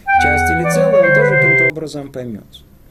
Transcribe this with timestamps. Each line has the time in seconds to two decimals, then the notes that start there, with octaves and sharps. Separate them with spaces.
0.08 G5
0.17 E2 F#5
0.45 E3
0.64 D5
0.73 G3 C#5
0.91 C#5
1.02 D3 C5
1.19 B4
1.30 C3 C5